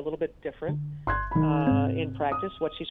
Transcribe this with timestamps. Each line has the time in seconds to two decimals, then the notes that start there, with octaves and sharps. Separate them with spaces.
0.68 D3
1.07 G1 C6 F#6 G#6
1.31 D#3 B5
1.67 G#2 C3 C4
2.32 D#6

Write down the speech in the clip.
little bit different uh, in practice. What she's